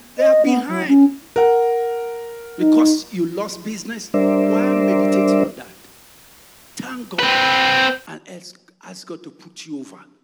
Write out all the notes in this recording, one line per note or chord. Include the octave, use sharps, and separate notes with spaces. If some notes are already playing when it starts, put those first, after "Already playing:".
D#5
B3
F#3
C#4
A#4 F#5
D#4
G3 D4 A#4 C5 D5 E5
C4 B4